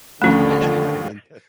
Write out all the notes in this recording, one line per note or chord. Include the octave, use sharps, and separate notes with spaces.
D#2 D3 F3 A3 C#4 B5